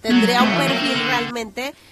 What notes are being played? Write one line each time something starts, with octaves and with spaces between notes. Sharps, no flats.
F#3
A3
A#3
C4
A#3
D3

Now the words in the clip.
tendría un Claro. perfil realmente